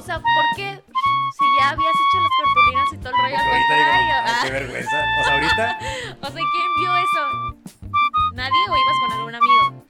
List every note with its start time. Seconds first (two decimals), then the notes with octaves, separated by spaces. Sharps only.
0.24 A#5
0.95 C6
1.02 C#6
1.39 C#6
1.78 C#6
2.30 C6
2.42 C#6
2.55 D6
2.74 C#6
3.13 B5
3.33 A#5
4.86 A5
6.40 D6
7.94 D6
8.14 D#6
8.51 C6
8.70 C6
9.41 D6
9.48 C#6